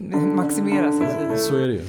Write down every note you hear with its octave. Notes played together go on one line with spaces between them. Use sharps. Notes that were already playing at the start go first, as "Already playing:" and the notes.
D3
D3
D3
E4
A3